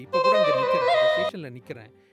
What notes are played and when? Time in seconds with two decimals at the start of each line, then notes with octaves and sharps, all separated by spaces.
0.13 C5
0.24 C5
0.34 D#5
0.44 D5
0.54 C5
0.62 B4
0.68 C5
0.81 B4
0.89 F5
0.94 D#5